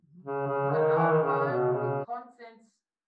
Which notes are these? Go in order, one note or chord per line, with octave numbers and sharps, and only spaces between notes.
C#3
C#3
D#3
E3
D#3
C#3
C#3
B2
C#3